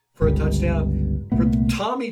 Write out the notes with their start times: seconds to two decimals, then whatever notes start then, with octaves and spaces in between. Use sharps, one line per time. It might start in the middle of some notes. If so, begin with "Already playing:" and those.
0.22 G1 C#2 G3
1.32 C2 A#2 A3 B3